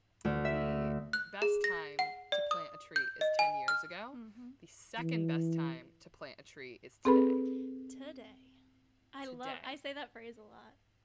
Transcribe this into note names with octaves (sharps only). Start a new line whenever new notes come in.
D2
E5
F#6
G#4
A#6
F#5
D5
D#6
G6
D#5
G#5
F6
E3
C4 G#4 A4 B4 B5